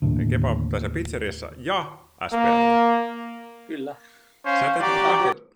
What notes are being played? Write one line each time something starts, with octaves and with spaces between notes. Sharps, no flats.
D#2 A2 D3
A#3
C#4 C5 F5
F#4 G4 D5 A#5